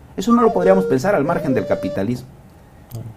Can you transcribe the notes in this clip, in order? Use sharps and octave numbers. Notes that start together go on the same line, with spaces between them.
D6
D#6
F5
D5
A#4
C5
D5
D#5
C5
D5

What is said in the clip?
Eso no lo podríamos pensar al margen del capitalismo.